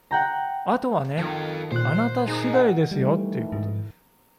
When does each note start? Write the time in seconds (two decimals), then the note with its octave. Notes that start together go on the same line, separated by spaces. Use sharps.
0.11 F#5 G5 A#5
1.18 D#3 F4 A4
1.72 A#2 C5 F#6
2.27 D#4 G#4 A#4
2.54 F#5
2.91 D#3 E3 G3 A3
3.52 G#2